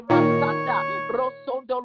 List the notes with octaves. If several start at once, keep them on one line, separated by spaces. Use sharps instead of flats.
A#2 D#3 C#5